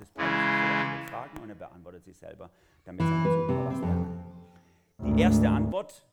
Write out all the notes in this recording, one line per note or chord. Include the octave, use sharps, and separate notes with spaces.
C#3 E3 G#3
E3
B4
C3
C4
F2
G#1 D2